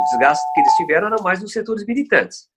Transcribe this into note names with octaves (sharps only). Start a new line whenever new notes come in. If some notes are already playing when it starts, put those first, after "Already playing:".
Already playing: F#5 A5
G#5
A5